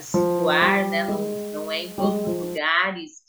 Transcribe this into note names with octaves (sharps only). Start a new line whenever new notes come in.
F3
G3
G#3
G3
G#3
F3